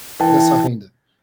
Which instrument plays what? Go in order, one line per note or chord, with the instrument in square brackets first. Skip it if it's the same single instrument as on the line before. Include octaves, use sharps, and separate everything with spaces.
[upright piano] E3 [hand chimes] G5 A5